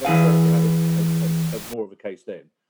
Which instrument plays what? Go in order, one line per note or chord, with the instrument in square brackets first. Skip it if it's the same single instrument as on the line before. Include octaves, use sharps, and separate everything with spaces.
[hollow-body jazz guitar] E3 E4 G#4 F5